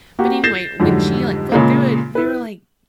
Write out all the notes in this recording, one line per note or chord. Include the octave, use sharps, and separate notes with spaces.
A#3 F#4 G4
G6 A6 A#6 C7 E7
F2 G#2 D3 F#3 G3
A#2 C#3 G#3 A#3
E4 B4